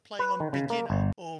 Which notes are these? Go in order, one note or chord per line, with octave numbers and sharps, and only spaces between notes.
B4
D#3
C#3
A#3
G1